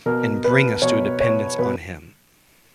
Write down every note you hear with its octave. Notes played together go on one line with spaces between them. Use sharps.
B2 A#4
B4
B2 C#5
C#5
B2 B4